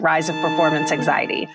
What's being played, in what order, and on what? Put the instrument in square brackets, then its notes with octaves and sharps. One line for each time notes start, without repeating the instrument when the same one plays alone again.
[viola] D#3 A5